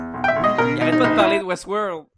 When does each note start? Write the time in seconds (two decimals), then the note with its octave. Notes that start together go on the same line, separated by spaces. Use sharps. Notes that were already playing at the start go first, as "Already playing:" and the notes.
Already playing: E2
0.14 B1
0.24 G5
0.28 E5
0.36 B1
0.44 D#5
0.58 B2 A#4
0.81 B2 D#4
0.92 D#4
1.04 A#1 D#4
1.19 E4